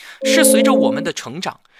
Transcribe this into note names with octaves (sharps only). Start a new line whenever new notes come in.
A3 C#4 C5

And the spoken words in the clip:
是随着我们的成长，